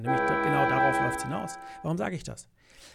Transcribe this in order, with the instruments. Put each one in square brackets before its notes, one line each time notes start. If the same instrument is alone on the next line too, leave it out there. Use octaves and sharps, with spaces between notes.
[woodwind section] C#2 E4 G5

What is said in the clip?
Nämlich genau darauf läuft es hinaus. Warum sage ich das?